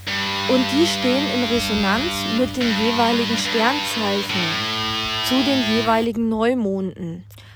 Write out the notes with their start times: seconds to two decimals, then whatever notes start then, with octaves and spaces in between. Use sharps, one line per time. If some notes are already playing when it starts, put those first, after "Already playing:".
0.07 G2
2.62 G2
3.46 G2
4.30 A2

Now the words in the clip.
und die stehen in Resonanz mit den jeweiligen Sternzeichen zu den jeweiligen Neumonden.